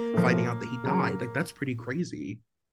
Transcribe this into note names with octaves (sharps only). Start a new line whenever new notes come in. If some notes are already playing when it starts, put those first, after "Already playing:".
Already playing: A#3
A2 F3
C#3 F#3